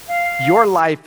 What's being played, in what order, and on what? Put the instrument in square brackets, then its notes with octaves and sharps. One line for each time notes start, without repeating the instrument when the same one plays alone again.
[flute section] F5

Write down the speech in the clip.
your life